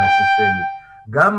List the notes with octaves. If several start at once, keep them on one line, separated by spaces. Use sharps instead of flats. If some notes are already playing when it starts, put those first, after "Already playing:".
Already playing: G5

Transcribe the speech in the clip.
אל-חוסייני, גם